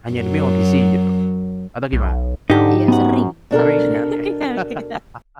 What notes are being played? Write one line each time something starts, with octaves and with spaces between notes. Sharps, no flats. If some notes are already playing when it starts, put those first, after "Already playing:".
F#2 F#3
B1
G#2 D3 D#4 G4
F#2 B3 F#5
B2 D4 A4 A#4